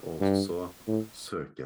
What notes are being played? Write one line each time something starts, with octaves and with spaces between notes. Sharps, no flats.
G2
A2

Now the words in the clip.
også søke